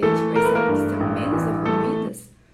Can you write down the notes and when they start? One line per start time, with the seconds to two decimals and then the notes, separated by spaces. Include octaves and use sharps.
0.02 E3 A3 A4
0.35 A3 A#4
0.45 B4
0.55 A#3 A#4
0.68 G2
1.00 A1
1.33 E3
1.65 A3 A4